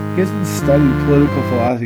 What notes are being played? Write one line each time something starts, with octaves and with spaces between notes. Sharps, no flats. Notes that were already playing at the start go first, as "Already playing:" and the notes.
Already playing: G#2 D#3
D2 D3 F3
G2 E3 C5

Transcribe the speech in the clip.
he hasn't studied political philosophy.